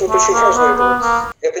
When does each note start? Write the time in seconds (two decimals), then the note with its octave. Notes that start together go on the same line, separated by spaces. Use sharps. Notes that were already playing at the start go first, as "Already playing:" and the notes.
0.10 A3
0.33 A#3
0.56 B3
0.79 B3
1.02 A#3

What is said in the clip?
вот очень важно это вот, это